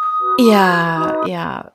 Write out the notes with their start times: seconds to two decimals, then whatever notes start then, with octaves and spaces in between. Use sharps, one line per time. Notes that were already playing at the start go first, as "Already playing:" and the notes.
Already playing: D#6
0.19 F#4 B4
0.58 G#6
0.96 D#4 F#4 B4 D#6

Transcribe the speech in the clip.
Ja, ja.